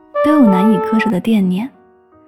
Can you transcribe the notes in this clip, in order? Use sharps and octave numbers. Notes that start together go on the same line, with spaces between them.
D5
A4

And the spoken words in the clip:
都有难以割舍的惦念。